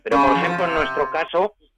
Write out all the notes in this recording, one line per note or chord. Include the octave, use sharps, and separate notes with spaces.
C#3
C#3
F2
F3
C3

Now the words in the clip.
Pero, por ejemplo, en nuestro caso